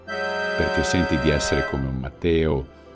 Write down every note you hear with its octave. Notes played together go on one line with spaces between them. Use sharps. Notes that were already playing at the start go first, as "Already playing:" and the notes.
F#3 G#3 E5 G6